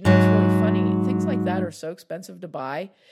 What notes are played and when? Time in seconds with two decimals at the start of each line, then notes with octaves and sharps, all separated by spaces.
0.05 G#2 F#3